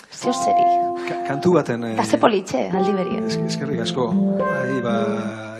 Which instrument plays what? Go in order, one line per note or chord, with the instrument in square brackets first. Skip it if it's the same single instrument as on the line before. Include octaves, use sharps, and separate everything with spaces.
[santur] C4 F4 C6
[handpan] G4
A3
E3
F3
G3
C5
G#3